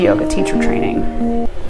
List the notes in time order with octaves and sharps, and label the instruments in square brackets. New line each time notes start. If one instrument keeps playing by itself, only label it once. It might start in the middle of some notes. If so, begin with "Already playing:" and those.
[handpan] D#4
G4
A#3
A#3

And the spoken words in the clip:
yoga teacher training.